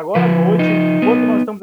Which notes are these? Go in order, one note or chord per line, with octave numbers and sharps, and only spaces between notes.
F3 B4
D#4
B3